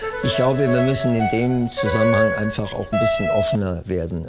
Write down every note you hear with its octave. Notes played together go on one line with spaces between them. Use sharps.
A4
B4
C#5
E5
C#5
E5
F#5
C#5
B4
C#5
E5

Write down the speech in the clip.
ich glaube, wir müssen in dem Zusammenhang einfach auch ein bisschen offener werden.